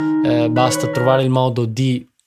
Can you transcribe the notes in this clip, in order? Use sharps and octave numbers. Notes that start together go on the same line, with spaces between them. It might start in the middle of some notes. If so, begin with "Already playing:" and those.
Already playing: D#3 G#3 A#4
B4
C#5
B4
A#4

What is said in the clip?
uh, basta trovare il modo di